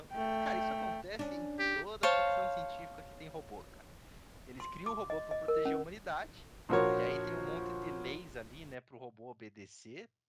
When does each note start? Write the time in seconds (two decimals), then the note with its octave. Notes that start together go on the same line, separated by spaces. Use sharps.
0.12 A3 G5
1.19 C#4 D4
1.59 G4
2.03 C5 C#5 F5 A5
4.60 C6
4.86 D6
5.10 D#5
5.31 D#5
5.48 A#4
5.65 C#4
6.69 A#1 F3 F#4 A#4 C#5